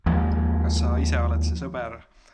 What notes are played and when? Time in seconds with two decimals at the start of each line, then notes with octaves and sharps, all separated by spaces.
0.06 D#2 F3 G#3 A#3